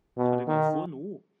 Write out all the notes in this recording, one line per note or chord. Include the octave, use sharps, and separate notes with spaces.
B2
D#3